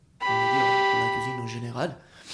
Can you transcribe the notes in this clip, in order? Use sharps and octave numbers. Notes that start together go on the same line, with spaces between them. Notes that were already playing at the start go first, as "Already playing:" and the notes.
G4 B5